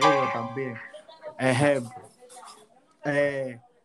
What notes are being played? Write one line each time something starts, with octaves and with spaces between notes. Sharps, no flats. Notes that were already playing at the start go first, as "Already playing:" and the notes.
C#5 G5 G#5 B5 C6 D6